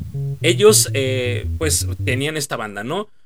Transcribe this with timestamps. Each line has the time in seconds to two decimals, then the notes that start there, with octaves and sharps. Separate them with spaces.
0.14 C#3
0.41 B2
0.69 A#2
0.87 A2
1.06 A2
1.25 G#2
1.43 E2
1.62 F2
1.80 F#2
1.99 G2
2.11 A2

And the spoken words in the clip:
ellos eh, pues tenían esta banda, ¿no?